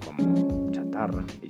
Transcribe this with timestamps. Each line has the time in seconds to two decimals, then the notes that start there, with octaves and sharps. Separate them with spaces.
0.19 F3 G#3 C#4